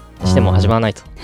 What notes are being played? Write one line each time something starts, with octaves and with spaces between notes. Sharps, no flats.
F#2